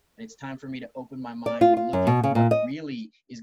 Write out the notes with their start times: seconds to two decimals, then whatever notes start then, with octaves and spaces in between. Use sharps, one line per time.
1.46 D5
1.61 F4
1.77 F4
1.93 F#2
2.07 B2
2.24 C#3
2.35 A#2
2.51 D#5